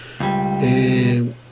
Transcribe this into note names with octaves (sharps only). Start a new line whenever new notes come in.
C#2 G3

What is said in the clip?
えー、